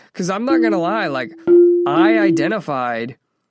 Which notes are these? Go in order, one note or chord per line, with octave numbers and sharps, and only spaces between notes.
E4
F4
E4
E4